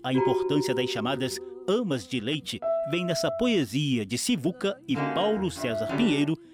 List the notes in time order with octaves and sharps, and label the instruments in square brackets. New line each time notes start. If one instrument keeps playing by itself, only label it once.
[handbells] F#4 G4 C5 A#5
[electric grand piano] E5
[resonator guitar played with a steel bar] D3 G#3 A#3 C#4 D#4 F#4
G2 E5
D3 F#3 G3 A3 C#4 D4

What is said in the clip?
à importância das chamadas amas de leite vem nessa poesia de Sivuca e Paulo César Pinheiro,